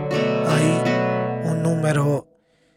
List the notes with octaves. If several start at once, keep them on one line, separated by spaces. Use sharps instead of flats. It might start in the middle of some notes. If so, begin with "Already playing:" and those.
Already playing: D3 F#3
B2 A3 D4 F#4
B2 A3 D4 F#4
F#3 B3 F#4 B4